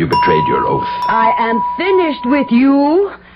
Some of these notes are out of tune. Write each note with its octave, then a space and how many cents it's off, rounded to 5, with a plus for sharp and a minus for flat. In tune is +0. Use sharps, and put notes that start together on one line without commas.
B5 -20
B5 -15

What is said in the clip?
you betrayed your oath. I am finished with you